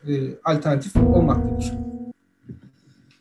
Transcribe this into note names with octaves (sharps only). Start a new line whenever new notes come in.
D#1 A1 E2 A#3 B3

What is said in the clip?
e, alternatif olmaktadır.